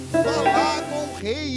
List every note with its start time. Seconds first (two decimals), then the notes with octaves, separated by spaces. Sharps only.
0.14 E4
0.24 A#4
0.35 G3
0.46 G4
0.56 E4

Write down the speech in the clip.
falar com o rei